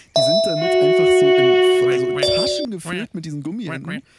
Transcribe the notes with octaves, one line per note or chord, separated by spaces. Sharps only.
E5
F#4
D5